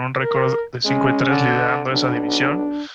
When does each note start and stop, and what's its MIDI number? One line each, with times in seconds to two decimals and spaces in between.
0.17 0.63 70
0.85 1.28 56
0.85 1.57 61
1.29 1.83 50
1.91 2.73 35
1.91 2.83 62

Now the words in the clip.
un récord de 5 y 3 liderando esa división,